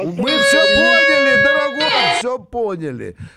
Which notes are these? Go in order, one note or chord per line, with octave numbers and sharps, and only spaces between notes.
C#5
B4
F4